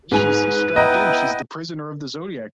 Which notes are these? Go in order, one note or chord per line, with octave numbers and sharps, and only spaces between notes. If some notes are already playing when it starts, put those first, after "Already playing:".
G#2 B4 G#5 F7
B3 E4 D#5 G5 A#5